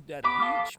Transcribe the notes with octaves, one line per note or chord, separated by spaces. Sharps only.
B3 B5 D6
F4 A4